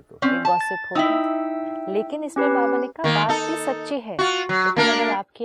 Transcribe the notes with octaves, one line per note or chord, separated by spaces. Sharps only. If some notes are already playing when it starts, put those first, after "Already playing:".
C4 C#4
A5
A6
D#4 E4 E5 G5 E6
C#4 G4 B4
D#3 A#3
D#4 A4
F4 F#4
F#3
A#3 D4 A#4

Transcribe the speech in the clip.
तो। ये गॉसिप हो गया। लेकिन इसमें बाबा ने कहा बात भी सच्ची है लेकिन अगर आपकी